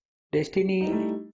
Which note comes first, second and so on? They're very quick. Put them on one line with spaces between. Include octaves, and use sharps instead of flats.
D#4 G3 E4 A3